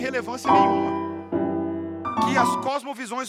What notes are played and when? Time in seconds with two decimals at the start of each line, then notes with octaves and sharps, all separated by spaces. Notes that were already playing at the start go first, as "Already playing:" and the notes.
Already playing: F#2 E3 G3
0.45 C#6
0.48 F#2 E3 G3 G5 B5
1.32 F#2 E3 G3
2.05 D6
2.17 A2 A5 C#6
2.21 F#3
2.37 B5 D6